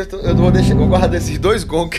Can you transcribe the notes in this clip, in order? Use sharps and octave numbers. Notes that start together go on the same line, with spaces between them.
F1 C2 G2 C3 G3 B3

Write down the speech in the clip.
eu, tô- eu vou deixar. Vou guardar esses dois gongos